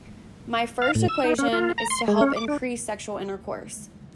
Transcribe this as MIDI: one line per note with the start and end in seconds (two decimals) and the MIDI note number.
0.82 0.91 77
0.95 1.07 45
1.08 1.23 88
1.24 1.34 63
1.38 1.48 61
1.53 1.72 65
1.78 1.88 82
1.90 2.02 84
2.08 2.21 56
2.21 2.33 61
2.36 2.45 86
2.48 2.57 62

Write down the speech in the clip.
My first equation is to help increase sexual intercourse.